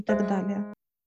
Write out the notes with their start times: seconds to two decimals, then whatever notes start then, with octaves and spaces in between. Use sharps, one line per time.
0.09 G#3 C5 E5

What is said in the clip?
так далее.